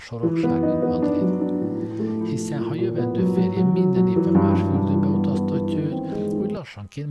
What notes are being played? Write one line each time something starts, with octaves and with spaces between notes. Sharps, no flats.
E3
B3
D#4
B3
D4
F#3
D4
A2
A2
A3
F3
A2
A#2
A#2
B3
F#3
F#3
F#3
F#3
F#3
E3
G2
G2
G2
E3
B3
B3
E3
D#3
C4
G#3
D#3